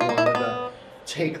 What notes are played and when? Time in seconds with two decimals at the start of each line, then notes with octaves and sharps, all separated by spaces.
0.01 F4
0.09 A#3
0.18 E4
0.26 D#5
0.35 B3